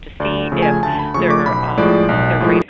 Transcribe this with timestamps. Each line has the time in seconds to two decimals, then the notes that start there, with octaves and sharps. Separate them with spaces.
0.20 D2 D5
0.52 C#3 F3 A3
0.62 G#5
0.83 D2 A5
0.99 B5
1.14 C#3 F3 A3 C#6
1.30 D6
1.46 B1 B5
1.77 A2 F3 G#3 D5
2.09 B1
2.40 A2 F3 G#3